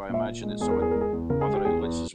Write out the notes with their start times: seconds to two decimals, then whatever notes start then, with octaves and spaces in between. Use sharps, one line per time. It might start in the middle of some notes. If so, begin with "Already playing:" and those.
0.09 A#2 E5
0.27 A#2
0.43 G#3
0.60 E2 G#4
0.71 A#4
0.78 E2 G#4
0.91 G#3 A#4
1.01 G#4
1.13 E2
1.30 C#3 A#4
1.41 G#4
1.48 G#3
1.54 G4
1.65 E2 G#4
1.82 E2